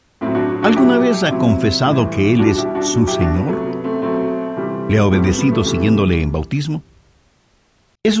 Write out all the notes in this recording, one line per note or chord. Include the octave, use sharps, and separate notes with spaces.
A2 F#3 C4 E4
D4 F#4
D4 F#4
B2 F#3 E4 G4
C3 F#3 C4 E4
A2 E3 G3
B2 G3 D4 F#4
E4 G4
D4 F#4
B2 F#3
E4 G4
D4 F#4
B3
C3 F#3 A3
B3
A3 C4
B2 F#3 A3 C4
C3 E3 G3
A2 G3 A3 C4
B3
B3
A3
C3 E3 G3 A3